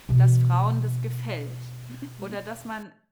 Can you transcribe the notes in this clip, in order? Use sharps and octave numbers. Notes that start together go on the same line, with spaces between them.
B2 E3